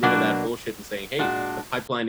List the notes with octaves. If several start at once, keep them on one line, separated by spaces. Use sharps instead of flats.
B2 F#3 A#3 D4 F#4
A#2 G#3 D4 F#4